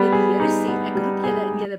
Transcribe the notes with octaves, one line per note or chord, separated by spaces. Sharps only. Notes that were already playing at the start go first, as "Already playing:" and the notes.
Already playing: G3 B3
G#4
D#4
B3
G3
G#4